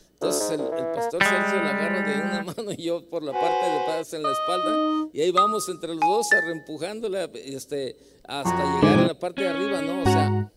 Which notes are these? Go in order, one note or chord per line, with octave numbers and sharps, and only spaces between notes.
D2
G#2
C2
E3
A#3
G3 G#3
F#4 B4 C5 G#5
D#5
D#4
D#6
G#5
A6
F2 F#4 A#5
G#2 D3 G#5 D6
C3 E3 F3 G#3 C4
C#4
G#2 F#4 F#5 A#5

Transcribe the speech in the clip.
Entonces el, pastor Sergio la agarra de una mano y yo por la parte de paz en la espalda y ahí vamos entre los dos reempujándola este, hasta llegar en la parte de arriba, ¿no? O sea,